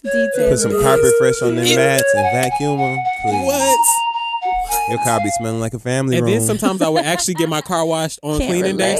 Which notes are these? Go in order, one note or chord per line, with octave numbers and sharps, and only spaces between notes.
C#5
B4
A#4
G#4
A#4
A#4
C#5
G#5
F#5
G#5
F#5
F#5
F#5
G#5
A#5
A#5
A#5
F#5
G#5
G#5
F5